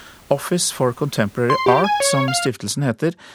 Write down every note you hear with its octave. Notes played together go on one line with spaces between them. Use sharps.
C6
G4
G#5
C#5
F5